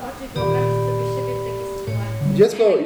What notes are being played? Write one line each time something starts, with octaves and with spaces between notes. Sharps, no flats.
A#2 D#3 G4 D5 B5
A2 C#5
D3 G3